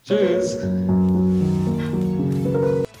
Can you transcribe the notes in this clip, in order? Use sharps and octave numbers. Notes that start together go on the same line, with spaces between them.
A#3 C#5
B4
A#3 C#5
F#2
F#2
F#3
D#3
A#3
F#3
C#3
C#3 B4
A#4
B4